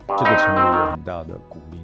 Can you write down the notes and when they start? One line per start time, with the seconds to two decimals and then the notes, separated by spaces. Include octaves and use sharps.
0.09 G2
0.25 C4 D#4 D#5
0.41 D#3
0.56 C4
0.73 D#3